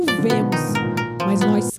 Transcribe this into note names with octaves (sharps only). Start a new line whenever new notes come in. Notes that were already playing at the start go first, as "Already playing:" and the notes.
F3 D5
D3
B2 B3
D3
D#3 D#4
G#2
A#4
A#2
A#4
F3
G#2
A#2 B3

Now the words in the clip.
o vemos, mas nós